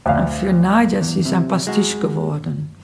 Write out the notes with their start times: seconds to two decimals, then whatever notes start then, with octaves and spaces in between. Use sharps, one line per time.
0.06 D2 F5
1.01 E2
1.25 C3
1.67 G#3 F#4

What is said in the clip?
Für Nadja sie ist ein Pastisch geworden.